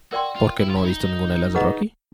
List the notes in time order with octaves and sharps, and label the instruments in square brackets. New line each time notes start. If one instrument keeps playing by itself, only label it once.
[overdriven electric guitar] F#4 [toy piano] A#4 D5 G5 C6
[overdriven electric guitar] F4
E4
F4
E4
D#4
[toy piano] G#4 B4 D#5 F#5 A#5